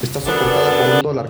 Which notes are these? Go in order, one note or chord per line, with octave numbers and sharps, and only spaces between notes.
F#2 D3 G3 B3 D4